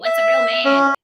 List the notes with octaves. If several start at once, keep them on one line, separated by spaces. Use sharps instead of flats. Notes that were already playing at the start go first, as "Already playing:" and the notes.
E5
C#4